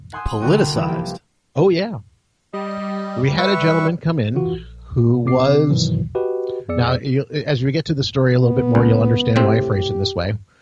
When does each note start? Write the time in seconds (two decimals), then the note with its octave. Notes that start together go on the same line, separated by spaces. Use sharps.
0.13 F#5 G#5 C6 D#6 E6 G6
0.40 C2 D3 A3 F#4 G5 D#7
0.75 E3 G3 E4
0.88 F3 A#3 G4
2.53 G3 D#5
3.38 B4 E5 C#6
4.35 E3 F4 F#4
4.54 A#1
5.25 C3 C4 D6 C7
5.70 G2 B2 D#3 E3 F#3
6.15 F#4 G4 B4 D#5
6.68 F2 B3 G#4 D5 E6 C#7
8.40 B3
8.75 C#2
9.36 A2 C3 C4 G4